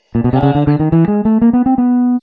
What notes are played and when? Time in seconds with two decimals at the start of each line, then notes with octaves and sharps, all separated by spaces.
0.15 A#2
0.24 B2
0.33 C3
0.43 C#3
0.55 D3
0.67 D3
0.79 D#3
0.92 E3
1.08 G#3
1.25 A3
1.42 A#3
1.53 B3
1.66 C4
1.78 B3